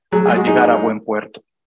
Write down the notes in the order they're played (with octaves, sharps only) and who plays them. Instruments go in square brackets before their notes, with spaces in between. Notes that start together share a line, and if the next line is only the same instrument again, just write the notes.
[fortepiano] F#3 [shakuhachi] G#4
[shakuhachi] G#4
[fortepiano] G#3
[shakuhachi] F#4
[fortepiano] D#4 [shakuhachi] G#4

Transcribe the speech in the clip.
a llegar a buen puerto,